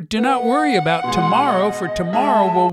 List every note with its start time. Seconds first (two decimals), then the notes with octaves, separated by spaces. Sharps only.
0.18 B3 F#5
1.04 B2 G#3 C6
1.47 D#5
2.13 G#3 E5 A5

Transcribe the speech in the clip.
do not worry about tomorrow, for tomorrow will